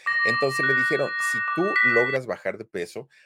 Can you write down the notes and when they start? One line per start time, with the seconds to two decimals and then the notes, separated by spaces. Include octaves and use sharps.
0.06 D6 A#6
0.34 D6
0.63 F#6
0.91 F#6
1.20 D6
1.48 D6
1.76 F#6 B6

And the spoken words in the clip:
Entonces le dijeron, si tú logras bajar de peso,